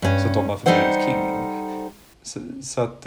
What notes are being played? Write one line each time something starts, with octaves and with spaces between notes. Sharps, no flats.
G2 C#4
G3 D#4 A4 C5 F#5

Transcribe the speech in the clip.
Så att de har förbjudit king. Så, så att...